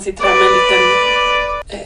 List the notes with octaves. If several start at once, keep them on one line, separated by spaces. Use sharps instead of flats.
B4 D5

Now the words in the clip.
sitter här med en liten eh,